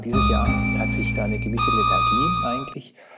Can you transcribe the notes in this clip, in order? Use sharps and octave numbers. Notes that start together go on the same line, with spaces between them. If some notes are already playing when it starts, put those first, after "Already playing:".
C2 A2 G#3 D6 D#6
A#1 G#3 C4 D7
D6 D#6